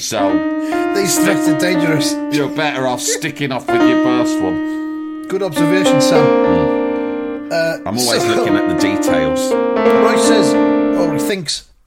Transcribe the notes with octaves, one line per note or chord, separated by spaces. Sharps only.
D4
D#4
F4
D#4
D#4
D4
F4
D#4
D4
C4
A#3
D4
F4
D#4
D4
C4
A#3
A3
A#3
C4
D4
D4